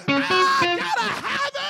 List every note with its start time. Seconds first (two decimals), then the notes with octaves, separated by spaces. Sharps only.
0.09 C#4
0.31 F#4
0.62 F4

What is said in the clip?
I got to have